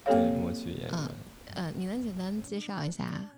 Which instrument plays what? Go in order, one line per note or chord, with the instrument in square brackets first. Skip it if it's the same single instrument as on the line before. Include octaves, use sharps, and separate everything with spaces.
[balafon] A#3 C4 G4 A4 C#5 F5